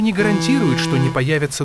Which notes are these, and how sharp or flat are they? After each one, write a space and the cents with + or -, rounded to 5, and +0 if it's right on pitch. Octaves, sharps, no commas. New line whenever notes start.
E3 -5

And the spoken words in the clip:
не гарантирует, что не появятся